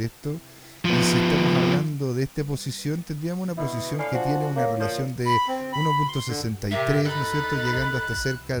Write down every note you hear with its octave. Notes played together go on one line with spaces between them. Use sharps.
F3 B3
B2 E4
A2 D3 D5 F5 G#5
F3 D4 F#4
A#3 C#5 F5
A#2 F3
B5
C4
B5
C6
D3
C3 G4 A#4 E5
D#4 A4 B5 F#6 A6